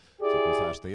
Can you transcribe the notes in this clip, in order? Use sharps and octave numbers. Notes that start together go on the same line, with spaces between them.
E4 G4 G#4 D5